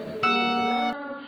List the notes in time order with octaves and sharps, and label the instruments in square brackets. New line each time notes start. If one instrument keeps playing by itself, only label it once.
[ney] A#3 [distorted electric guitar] F#5 [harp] E6